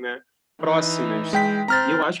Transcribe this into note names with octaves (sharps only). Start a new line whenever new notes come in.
E3 D#4
G#3 G5 B6
C4 C5 A#5 F6 A6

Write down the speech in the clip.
né? Próximas. E eu acho